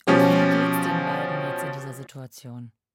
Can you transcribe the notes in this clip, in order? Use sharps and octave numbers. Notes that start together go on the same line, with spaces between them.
B2 F3 C#4 G4